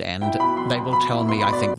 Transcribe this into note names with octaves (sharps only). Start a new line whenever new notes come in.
E4 G5
B2 B5
F2 C6
F2
B2 B5
E4
B3 C6
B5
B2
D5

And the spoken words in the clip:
And they will tell me, I think